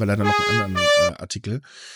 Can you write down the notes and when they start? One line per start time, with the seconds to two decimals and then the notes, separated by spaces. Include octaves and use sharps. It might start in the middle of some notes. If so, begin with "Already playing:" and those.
0.24 G#4
0.76 D5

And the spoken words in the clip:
wir leider noch einen anderen äh, Artikel